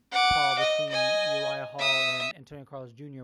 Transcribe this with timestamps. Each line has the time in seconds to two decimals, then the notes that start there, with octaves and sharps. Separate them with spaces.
0.12 F#5 D6
0.59 D#5
0.89 D#5 G#5
1.79 E5 D#6